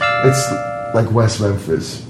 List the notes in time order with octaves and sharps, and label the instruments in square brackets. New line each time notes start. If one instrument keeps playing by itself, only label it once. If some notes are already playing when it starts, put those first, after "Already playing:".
[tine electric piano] D5 F5 E6